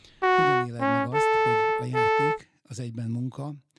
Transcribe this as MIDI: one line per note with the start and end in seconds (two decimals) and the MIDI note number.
0.22 0.61 66
0.80 1.03 61
1.14 1.84 69
1.94 2.33 69